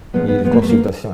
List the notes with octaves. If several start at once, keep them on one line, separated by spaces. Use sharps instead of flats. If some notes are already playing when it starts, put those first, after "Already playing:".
A#2 F3 G#3 B3
B3
A#2 F3 G#3 B3
A#3
A3
A#3